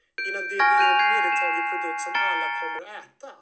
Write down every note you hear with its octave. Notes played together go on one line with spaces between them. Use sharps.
G6 D7
G#5 C#6 F6 G#6 A#6 D7
F#6 G6 D#7 F7
F#6 G#6 C7 D#7
E7
A#5 F6 A6 C#7 D7 G7